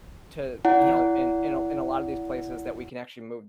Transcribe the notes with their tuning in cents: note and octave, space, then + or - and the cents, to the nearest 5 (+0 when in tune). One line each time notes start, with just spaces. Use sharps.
E4 +15 D5 -40 F#5 +0